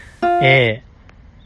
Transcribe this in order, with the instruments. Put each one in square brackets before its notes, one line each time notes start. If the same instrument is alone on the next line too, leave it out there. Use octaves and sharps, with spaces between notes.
[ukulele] F4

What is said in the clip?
え